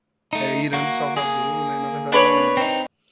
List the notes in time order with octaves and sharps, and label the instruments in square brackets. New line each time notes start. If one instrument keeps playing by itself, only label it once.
[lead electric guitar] A3 D#4
A#3 F#4
A#3 G#4
[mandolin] D4 B4 C#5
[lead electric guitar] C4 D#4